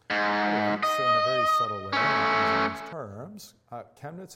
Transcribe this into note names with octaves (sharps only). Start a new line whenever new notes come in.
G#2
D#5
A3 C#4